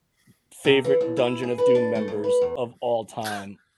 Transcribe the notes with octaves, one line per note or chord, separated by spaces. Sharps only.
C3
E3
D#2
E4
G#4
B4
D4
A3
D2
B4
E2